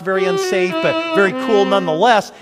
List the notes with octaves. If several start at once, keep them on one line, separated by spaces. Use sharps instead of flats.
G4
F#4
E4
C4